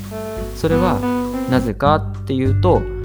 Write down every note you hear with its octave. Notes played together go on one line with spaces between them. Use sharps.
A3
B3
B3
C4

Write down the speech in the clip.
それはなぜかっていうと